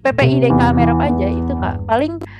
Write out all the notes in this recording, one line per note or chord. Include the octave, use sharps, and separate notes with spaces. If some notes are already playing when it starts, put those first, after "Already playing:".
C3
E2
E3
E2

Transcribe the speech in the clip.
PPI DK Merop aja itu kak. Paling